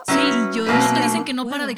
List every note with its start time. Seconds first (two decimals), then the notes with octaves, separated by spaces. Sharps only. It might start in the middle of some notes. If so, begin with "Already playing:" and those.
0.08 F#3 C#4 E4 B4
0.66 B2 F#3 A#3 E4 B4